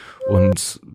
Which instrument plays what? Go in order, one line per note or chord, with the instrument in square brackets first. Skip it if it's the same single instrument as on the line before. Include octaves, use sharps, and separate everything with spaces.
[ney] C5